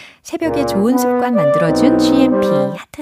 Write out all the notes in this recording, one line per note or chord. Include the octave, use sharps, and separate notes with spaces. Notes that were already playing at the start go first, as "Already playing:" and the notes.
C#2 A#2
B3
D5
B1 B3 C4 D#4
G3 C5 D5